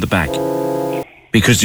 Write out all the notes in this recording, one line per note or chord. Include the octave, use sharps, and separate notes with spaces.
C#3 E3 F3